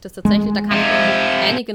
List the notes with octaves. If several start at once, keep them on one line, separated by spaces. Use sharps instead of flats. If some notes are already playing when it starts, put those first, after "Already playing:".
G#3
C3 F3 D#5 E5 G#6